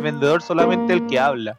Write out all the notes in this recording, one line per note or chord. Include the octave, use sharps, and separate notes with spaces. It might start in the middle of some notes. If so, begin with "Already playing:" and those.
Already playing: A#3
A#3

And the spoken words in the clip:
vendedor solamente el que habla.